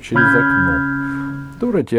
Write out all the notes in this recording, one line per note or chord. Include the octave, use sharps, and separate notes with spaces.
C#3 C#4 B5 F6 G6 G#6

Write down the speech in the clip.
через окно. Дороти